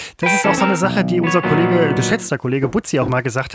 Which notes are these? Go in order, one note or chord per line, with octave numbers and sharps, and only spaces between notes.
B4 G5
E3 C#4 A4
C4 A#4
B1
B3 C#5
A#2 D#3 F#3 B3